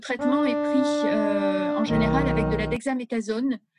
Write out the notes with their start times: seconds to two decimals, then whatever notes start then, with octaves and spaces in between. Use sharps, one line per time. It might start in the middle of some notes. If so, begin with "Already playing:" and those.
0.20 D4
1.87 B1 D#3